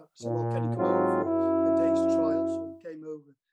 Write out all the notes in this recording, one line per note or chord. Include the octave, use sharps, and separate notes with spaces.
A#2
G#2 F#3 C4 F4
F#2 E4